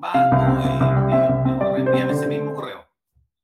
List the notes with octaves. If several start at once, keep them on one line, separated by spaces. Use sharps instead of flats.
C3 F5
C2
C4
C2
C2
G3
C4 E5
C2
C4
G3 D5
C3
C5
C4
D3
D3